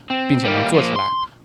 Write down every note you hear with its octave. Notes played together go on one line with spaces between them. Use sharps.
C4
G3 A#3
F3 A#3
C6